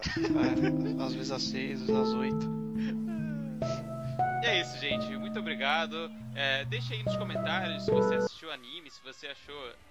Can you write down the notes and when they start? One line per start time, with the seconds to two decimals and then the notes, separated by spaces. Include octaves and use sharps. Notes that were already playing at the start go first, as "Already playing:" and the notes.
0.17 D#3 E4
0.30 D#4
0.43 C4
0.56 D#3 D#4
1.02 A3
1.46 A3
1.89 A3 A4
2.32 D#3
2.75 A3
3.18 D#3
3.61 C3 E5
4.05 C3
4.19 F#5
4.47 C3 D#5
4.91 A3 D#5
5.34 A3
5.78 A3
6.20 B2
6.64 B2
7.06 G3 D#5
7.35 E5
7.50 G3
7.88 A4
7.92 G3 B4